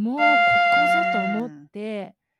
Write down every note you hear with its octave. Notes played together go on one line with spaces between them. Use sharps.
F5